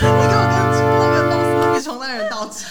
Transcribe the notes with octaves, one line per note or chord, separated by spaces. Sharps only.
G2 B2 D4 F4 A4